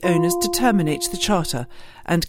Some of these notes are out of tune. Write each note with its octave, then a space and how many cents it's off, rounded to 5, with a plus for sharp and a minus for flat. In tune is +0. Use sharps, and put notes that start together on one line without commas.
F4 +0 F5 +0 C6 -25